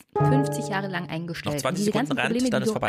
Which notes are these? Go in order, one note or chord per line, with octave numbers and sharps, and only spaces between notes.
D3 G#4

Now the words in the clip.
50 Jahre lang eingestellt. Noch diese ganzen Rand, Probleme, die du vorbei.